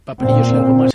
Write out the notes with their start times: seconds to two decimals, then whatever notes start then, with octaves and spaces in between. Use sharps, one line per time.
0.19 A#2 C4